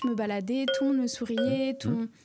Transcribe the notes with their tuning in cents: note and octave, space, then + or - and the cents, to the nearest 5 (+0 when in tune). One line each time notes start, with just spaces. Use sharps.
C6 +45
C5 +40
C#5 -35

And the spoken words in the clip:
je me baladais, tout le monde me souriait, Mmh, tout monde-